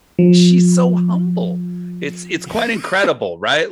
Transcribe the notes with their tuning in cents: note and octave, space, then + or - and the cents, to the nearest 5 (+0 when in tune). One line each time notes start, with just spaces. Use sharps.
F3 +25